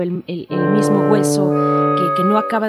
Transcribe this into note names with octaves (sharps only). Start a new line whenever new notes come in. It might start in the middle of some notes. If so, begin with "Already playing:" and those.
C#2 A#2 D3 C4
G2 C#5 D#6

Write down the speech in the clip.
el, mismo hueso que, no acaba